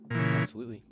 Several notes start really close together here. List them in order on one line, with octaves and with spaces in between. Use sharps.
A#2 E3 C#3